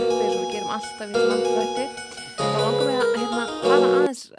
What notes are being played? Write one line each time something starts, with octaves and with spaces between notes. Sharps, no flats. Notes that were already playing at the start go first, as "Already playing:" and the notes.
Already playing: B2 A#3
G#5
G#5
G#5
F#5
B2 A#3 F5
F#5
G#5
G#5
F#5
F#5
F#5
C#3 F3 G#3 D#5
B4
B4
A#4
G#4
F4
D#4
B2 F#3 A#3 C#4